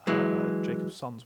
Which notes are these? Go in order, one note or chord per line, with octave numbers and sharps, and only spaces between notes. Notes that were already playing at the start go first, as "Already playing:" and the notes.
E3 F#3 G#3